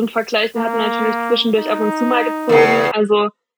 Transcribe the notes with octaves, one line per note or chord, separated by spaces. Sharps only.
A#3
D#4
E2 C#3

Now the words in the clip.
ein Vergleich hat man natürlich zwischendurch ab und zu mal gezogen. Also